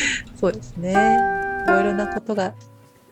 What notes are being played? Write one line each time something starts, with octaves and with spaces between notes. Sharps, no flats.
G4
F4